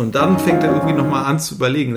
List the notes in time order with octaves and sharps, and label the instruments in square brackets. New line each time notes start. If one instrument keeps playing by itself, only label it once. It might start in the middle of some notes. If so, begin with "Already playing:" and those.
[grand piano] F#2 [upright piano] C#4
[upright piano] D#4
[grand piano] F3 G#3 C4 [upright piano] F4
[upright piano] C#4
[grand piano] F#2 [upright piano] D#4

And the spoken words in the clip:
Und dann fängt er irgendwie nochmal an zu überlegen.